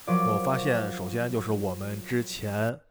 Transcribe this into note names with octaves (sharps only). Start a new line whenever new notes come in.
F3 F#3 A#4 D5